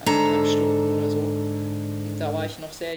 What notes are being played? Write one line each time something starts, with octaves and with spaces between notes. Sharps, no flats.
G#2 D3 A4 A#5